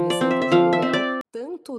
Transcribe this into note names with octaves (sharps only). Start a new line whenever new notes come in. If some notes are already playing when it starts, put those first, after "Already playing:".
Already playing: F3
D5
C4
E5
E5
F3 F5
E5
C4
D5